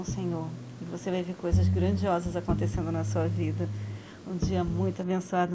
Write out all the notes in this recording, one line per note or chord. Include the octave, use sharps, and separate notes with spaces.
B2
F#2
G#2
G#2
G#2
F#2
G#2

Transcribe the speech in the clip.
ao Senhor e você vai ver coisas grandiosas acontecendo na sua vida. Um dia muito abençoado